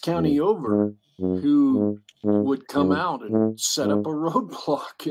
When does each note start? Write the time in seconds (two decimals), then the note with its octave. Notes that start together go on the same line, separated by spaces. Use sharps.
0.15 E2
0.67 G#2
1.20 F#2
1.73 G#2
2.24 G#2
2.77 F#2
3.30 A2
3.82 G#2